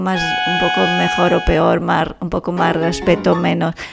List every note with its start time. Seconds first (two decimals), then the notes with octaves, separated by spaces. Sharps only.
0.15 F#5 G#5
2.57 D#4 G4 G#4 A#4
2.80 C#3 G#4 A6 C#7
3.01 F#3 G#3
3.16 G2
3.31 A5 C#6 D#6 A6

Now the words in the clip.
más, un poco mejor o peor, más, un poco más respeto, menos,